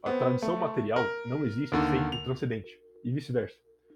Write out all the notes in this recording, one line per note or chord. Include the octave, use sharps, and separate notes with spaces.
B3 C4
A3
A#4
D#2 D3 D#3
F7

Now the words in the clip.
A tradição material não existe sem o transcendente, e vice-versa.